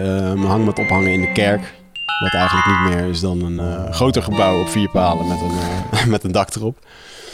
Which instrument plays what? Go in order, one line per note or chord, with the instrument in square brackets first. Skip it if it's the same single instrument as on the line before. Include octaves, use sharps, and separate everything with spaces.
[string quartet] D#3 A3
[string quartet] B2 F#3 C4 [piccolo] C7
[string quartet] F#3 C4
[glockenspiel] F7
G#5 E6 F#6 E7 F#7 G7
E6 G#6 A6 C7 G7
C6 C#6 D#6 F6 A6
B5 C6 D#6 F#6 A#6 C7
B6
[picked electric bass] E2
[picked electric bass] E3 [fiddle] D5 A#5
[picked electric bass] F2 F#3 A#3 [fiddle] A4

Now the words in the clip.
mijn hangmat ophangen in de kerk. Wat eigenlijk niet meer is dan een groter gebouw op vier palen met een, met een dak erop.